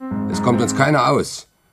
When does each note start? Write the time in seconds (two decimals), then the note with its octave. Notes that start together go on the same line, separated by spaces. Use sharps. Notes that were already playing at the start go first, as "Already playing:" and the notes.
Already playing: C4
0.11 G#2
0.33 G#2
0.53 C4